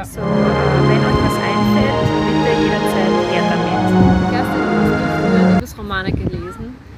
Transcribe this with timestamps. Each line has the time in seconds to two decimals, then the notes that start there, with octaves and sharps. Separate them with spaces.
0.10 D#2 C#3 F3 G#3 C6
0.94 A#2 G#3
1.76 D#2 D#3 G#3 A#5
2.19 G#5
2.59 A#2 F3 G#3 C6
3.01 G#5
3.43 G#2 F#3 F#5
4.25 F2 D#3 G#3 F5
5.08 G#2 F#3